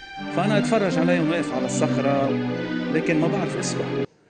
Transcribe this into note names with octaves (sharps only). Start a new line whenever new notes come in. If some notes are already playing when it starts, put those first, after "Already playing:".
Already playing: G5
D3 G3 D4
D#3 B3 D#4 F5
F3 C4 D#4 C5
D#3 G3 D4 D5
C3 G3 B3 D4
C3 G3 B3 D#4
B2 B3 D4 G#4
F3 B3 D#4 B4
F3 B3 D4 G4
D3 G#3 C4 D#4
C3 F3 B3 D4 G#4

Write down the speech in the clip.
فأنا أتفرج عليهم واقف على الصخرة لكن ما بعرف أسبح.